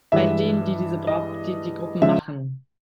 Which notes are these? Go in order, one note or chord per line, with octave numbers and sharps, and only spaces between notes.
G2 E3 G#3 E5
D#5
C#3 F3 G#3 E5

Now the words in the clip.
Bei denen, die diese Brauch die, die Gruppen machen.